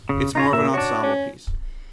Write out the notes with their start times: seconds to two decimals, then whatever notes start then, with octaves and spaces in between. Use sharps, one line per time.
0.09 C#3
0.35 D#4 F4 C#5 A#5
0.53 A#2 A#4 E5
0.74 D4 F#4 C#5
1.03 C#4